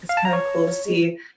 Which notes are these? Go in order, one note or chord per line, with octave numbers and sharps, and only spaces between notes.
F5
A5
A#5
C#5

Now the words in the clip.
It's kind of cool to see